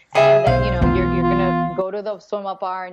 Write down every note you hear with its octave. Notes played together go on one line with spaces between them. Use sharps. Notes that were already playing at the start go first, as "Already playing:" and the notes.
C#3 G#4 E5
B1 C5 F5
E3 B3 F4
F4